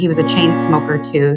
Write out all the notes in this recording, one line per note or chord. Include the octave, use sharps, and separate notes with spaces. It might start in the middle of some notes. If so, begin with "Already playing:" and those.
A#2 C#4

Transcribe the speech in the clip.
he was a chain smoker too.